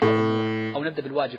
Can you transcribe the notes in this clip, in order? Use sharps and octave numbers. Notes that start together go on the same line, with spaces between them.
A2